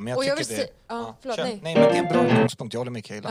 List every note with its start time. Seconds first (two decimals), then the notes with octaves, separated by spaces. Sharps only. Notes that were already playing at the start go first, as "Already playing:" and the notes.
1.75 A#2 G3 A#3 C#4 D5
1.89 F3
2.01 F5
2.13 A#2 B3
2.28 E2 A2 C3 D#3 F#3 A3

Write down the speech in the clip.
Men jag Och jag tycker det... se- ja, förlåt, nej. nej men det är en bra utgångspunkt, jag håller med Kayla.